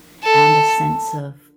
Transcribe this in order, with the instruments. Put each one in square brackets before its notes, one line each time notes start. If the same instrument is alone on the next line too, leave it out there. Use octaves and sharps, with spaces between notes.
[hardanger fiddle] A4